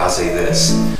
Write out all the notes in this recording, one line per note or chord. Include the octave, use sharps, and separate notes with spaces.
F5
E5
D#5
D5
E3 B4 C#5
A3 C#4 E4